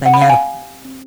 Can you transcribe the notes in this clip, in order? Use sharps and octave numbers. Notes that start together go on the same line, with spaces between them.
F#5
B5
F5
G#5